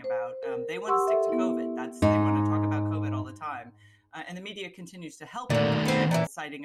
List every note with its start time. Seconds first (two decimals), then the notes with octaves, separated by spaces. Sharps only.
0.04 C5
0.43 A#4
0.87 G4 F#5 C6 C#6 E6
1.07 A4 E5
1.29 B3 E4
2.02 G#2 D#4
5.50 A#2 D3 D#3 A3
5.85 B3 C4
6.11 A#2 D#3 E3